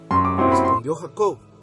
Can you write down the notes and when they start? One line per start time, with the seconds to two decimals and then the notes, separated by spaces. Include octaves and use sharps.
0.11 F#2 C6
0.25 D6
0.38 F#3 C4 E4 C6
0.52 B5
0.65 C6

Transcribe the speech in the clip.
Respondió Jacob,